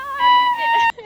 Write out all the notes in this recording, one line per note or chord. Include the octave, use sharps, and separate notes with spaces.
B5
A#5